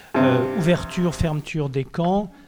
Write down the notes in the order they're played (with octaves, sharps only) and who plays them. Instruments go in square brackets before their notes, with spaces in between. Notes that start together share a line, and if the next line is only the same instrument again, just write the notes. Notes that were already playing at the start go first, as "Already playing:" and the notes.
[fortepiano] G2 C3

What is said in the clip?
euh, ouverture, fermeture des camps,